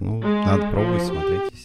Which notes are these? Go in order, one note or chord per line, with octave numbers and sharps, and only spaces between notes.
G#3
F3
G4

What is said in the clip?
Ну, надо пробовать, смотреть.